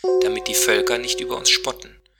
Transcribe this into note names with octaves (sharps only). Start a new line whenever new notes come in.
F#4 C5